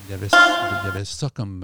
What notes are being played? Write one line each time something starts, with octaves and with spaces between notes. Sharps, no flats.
F4